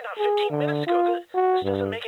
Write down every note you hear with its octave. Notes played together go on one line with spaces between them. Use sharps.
G#4
D3
F4
F#4
G2